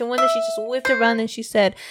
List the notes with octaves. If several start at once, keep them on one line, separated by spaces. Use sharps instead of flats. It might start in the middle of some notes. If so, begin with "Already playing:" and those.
E5
C5